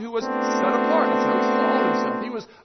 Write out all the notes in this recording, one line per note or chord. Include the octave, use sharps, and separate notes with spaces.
A3 B3 C4 D4 F#4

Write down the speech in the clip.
who was set apart. That's how he saw himself. He was